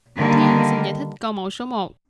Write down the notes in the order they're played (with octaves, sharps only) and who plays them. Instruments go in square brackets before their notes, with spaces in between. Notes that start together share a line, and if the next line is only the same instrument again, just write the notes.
[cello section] D3 D#3 G3 A#3